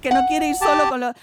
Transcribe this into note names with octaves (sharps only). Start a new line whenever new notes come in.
F#5
G4 A5